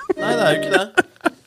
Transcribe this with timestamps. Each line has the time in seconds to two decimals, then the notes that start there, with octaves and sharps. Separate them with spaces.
0.17 D3 G3 A#3 D4 F4 D#5